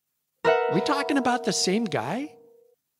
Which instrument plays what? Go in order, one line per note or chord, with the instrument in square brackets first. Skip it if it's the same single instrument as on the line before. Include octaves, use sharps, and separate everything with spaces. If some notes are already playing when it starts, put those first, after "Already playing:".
[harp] A#4 B4 E5 F#5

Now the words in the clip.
Are we talking about the same guy?